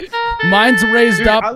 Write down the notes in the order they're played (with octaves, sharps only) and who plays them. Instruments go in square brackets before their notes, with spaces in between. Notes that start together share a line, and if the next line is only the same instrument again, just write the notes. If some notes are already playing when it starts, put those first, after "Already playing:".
[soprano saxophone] A#4
A4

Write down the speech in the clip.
Mine's raised Dude, up.